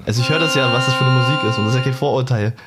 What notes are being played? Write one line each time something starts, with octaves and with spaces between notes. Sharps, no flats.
C4 F6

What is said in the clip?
Also ich höre das ja, was das für eine Musik ist. Und das ist ja kein Vorurteil.